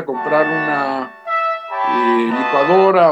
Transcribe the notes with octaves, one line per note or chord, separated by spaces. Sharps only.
G3 A3 F#4 A5
E5
G4 C#5 G5 A5 B5
A3 F4 F#4 B4 D#5 A5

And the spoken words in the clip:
a comprar una licuadora,